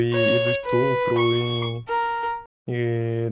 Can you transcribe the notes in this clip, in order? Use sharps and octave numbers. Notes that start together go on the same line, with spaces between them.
C#5
B4
C#6
A#4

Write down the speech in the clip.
e, e do estupro e, e